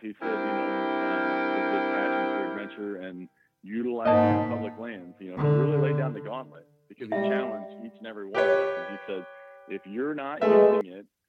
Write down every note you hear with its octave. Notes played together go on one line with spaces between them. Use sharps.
G2 C4 E4 A#4 G5
G#2 A#3 D#5 A5
D3
D3
G3 G#3 E5
G4 B4 C#5
G#3 A3 G#4 B4 E5